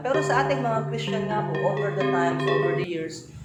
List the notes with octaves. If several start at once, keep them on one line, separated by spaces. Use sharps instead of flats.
D3 G4
D3
D3
G3 G4
F4
D3
G4
D3
G#4
C4 G4
D3
G4
G#4
D3